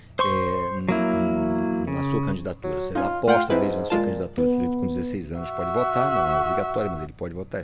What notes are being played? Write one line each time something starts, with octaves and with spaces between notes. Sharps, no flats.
C5 C6 C#6
F#3 A#3 E4
C#3
F#3
C#4 D#4 F4
A3 F4 F#5 G5
G#2 C4 E4 B4
A#2 G#3 F4 A5
B3
F#4 E5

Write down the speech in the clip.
é, na sua candidatura? Você aposta deles na sua candidatura. O sujeito com 16 anos pode votar, não é obrigatório, mas ele pode votar, é